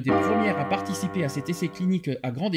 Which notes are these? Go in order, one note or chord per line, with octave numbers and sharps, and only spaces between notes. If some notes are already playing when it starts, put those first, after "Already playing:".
G2 D#4 G4 F5 D6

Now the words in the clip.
des premières à participer à cet essai clinique à grande